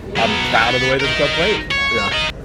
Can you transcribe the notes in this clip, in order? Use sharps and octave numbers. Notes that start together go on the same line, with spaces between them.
F#3 B3
C4 C#5
B3
D#4 A#4
C#5
A#4 D#5